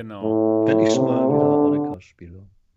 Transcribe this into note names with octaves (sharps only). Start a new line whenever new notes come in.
A2
C3
D3